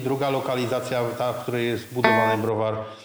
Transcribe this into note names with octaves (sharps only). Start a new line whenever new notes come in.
A3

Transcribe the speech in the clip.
Druga lokalizacja, ta, w której jest budowany browar,